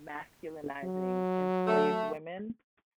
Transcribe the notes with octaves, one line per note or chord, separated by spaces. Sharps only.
F#3
A3